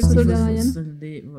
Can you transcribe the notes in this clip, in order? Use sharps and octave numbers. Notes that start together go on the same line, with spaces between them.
E2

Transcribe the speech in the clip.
le soldat Ryan. solder-